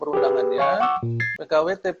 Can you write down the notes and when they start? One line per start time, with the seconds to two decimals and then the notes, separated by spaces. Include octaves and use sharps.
0.13 G4 G#4 B4
0.58 C#5 F5 G#5 C#6
0.80 F#5 C#6 D6 E6
1.03 A#2
1.20 G#6 A6 C7